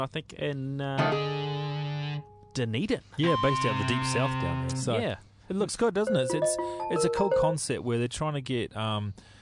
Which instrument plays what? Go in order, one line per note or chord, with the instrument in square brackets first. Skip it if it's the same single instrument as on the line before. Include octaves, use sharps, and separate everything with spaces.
[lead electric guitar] D3 [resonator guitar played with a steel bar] D#3 F3 A3
[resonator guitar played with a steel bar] G#4
[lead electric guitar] C3 C6
[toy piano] C5
F4
D#5
F4
A5
A#4
A#5
C5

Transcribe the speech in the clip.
I think in uh, Dunedin. Yeah, based out of the deep south down there. So yeah, it looks good, doesn't it? It's it's, it's a cool concept where they're trying to get um,